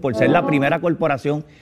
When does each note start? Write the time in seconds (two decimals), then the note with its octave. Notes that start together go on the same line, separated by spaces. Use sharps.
0.12 A2 F#3 A3
0.27 C4
0.41 C#4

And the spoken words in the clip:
por ser la primera corporación